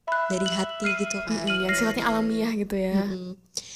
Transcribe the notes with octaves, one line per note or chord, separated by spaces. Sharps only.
E5 B5 F#6
F#7
F6 C7 D#7
F6 D#7 F#7
C#5 F6 A#6 C7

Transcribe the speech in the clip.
dari hati gitu kan. yang sifatnya alamiah gitu ya Mm.